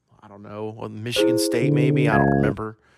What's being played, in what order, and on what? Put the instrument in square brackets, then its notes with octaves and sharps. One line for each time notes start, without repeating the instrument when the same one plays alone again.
[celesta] E4 G#4 C5
[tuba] D3
[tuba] C#2 [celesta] F5 G#6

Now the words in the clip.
I don't know Michigan State maybe I don't remember.